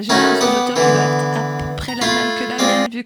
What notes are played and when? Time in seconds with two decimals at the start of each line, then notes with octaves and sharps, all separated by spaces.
0.09 D#3 A3 C#4 D#4 E4 F#4
0.41 B3 G4 F#5 D#6
0.76 D3 E3 B3
1.88 A#5
2.01 A3 E4 F4 F5
2.59 G#3 C4 F4 D5